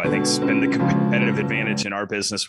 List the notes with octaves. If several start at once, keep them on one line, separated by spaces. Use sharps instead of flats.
B2 D3 G#3
C#4 F4 B4
C#3 F3 G#3
C#4 F4 B4
G#3